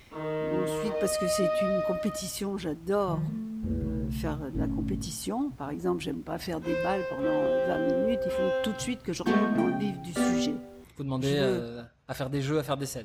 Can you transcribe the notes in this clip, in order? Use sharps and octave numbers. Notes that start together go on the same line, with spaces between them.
D#3
D#5
D#3 F3
A3
B1 F2 A3 A#3
B1 C#3 A3
G1 A#2 A3 C#4
C5
C4 G4 C5
C4
G#3 A3 B3 C#6 G6
C#3 G5
B3 G4 D5 F6 B6